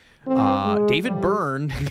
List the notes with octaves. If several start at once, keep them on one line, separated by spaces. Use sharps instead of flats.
A2 E3 C4
G#3
A2 F3 G3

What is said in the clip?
Uh, David Byrne.